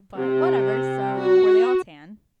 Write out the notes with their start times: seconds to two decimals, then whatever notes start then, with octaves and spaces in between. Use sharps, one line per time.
0.18 C3
1.20 F#4